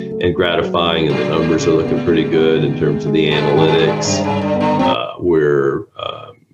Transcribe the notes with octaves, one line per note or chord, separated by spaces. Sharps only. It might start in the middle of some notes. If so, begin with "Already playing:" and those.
Already playing: C#3 F#3 A3
A3
A3
F#3
F#3
A2 F#3
A3
C#3
B3
G#3
B3
D#3
G#3
G#3
A#2 G#3
D#3
A#2
A2 G#3
A#2
G2 C3
C#3
G2
D3
B3
D3
F3 C4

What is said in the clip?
and gratifying, and the numbers are looking pretty good in terms of the analytics. Uh, we're uh,